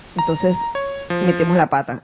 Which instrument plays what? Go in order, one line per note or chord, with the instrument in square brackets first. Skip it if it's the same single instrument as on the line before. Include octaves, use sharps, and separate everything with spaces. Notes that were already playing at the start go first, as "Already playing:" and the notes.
[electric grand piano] A#5
C#5
F3